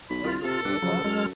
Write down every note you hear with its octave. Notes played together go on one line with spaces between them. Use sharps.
B1 B5
C2 F4
C3 A4
G2 D4
C#3 F3 F#3
F#2 G#3 F6